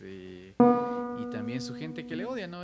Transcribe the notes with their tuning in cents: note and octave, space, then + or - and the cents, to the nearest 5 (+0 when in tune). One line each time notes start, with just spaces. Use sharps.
B3 -30